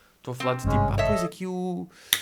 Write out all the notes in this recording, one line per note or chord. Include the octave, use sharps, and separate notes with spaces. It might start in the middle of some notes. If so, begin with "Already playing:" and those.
C4
G#1 G2 C3 G#3 C#4
A4 C#5 D#5 E5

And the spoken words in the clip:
Estão a falar de tipo, ah, pois aqui o